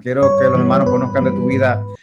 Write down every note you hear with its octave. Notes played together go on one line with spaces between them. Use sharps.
G2 C#5
E3 G3 B3
G2 B4
E3 G3 B3
G#2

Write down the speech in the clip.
Quiero que los hermanos conozcan de tu vida